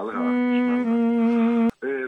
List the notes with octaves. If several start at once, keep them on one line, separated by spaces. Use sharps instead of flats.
B3
A#3